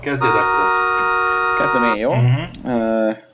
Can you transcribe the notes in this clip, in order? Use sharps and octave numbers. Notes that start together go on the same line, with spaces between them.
F#4 A#4 A#5 D#6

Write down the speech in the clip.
kezdjed akkor. Kezdem én, jó? Mhm. Uh,